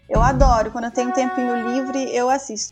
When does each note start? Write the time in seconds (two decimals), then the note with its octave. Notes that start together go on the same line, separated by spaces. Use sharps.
0.15 C#2 D3
0.40 C4
0.94 F#4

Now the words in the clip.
Eu adoro. Quando eu tenho um tempinho livre, eu assisto.